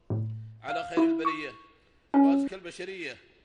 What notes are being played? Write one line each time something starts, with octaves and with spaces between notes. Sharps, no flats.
A2
F5
E4
C#6
C#4